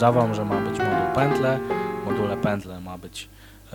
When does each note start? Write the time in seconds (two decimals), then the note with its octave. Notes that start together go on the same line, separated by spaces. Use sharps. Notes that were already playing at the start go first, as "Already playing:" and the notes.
Already playing: A2 A#4
0.12 E3
0.52 A2 G4
0.80 F#4
0.92 E3 F4
1.21 G#4
1.30 A#2 G4
1.70 F#3 G#4
2.10 A#2 G4